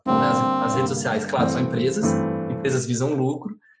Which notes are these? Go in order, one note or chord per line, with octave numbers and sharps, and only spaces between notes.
G2 D3 G3 A#3 C4
G2 D3 G3 A#3
G2 E3 A3 C4
G2 E3 A3 C4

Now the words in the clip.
Então, né, as, as redes sociais, claro, são empresas, empresas visam lucro,